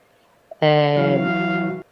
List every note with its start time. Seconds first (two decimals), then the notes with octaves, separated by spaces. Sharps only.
0.97 E3 F#3 F5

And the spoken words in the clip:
Uh,